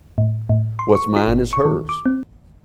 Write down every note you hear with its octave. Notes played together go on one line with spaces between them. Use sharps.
A2
A2
C6
C#6
F4
G1
C#6
D#3
D6
C4